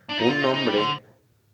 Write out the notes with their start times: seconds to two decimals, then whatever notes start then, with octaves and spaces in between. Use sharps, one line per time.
0.09 D4
0.18 D#4
0.30 F4
0.42 D#4
0.54 D#4
0.66 G3
0.78 D3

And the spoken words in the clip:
un nombre